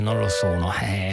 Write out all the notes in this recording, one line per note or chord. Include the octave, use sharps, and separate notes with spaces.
B4 D5